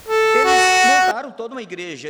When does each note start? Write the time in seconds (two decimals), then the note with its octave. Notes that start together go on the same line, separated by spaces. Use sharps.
0.08 A4
0.45 F#4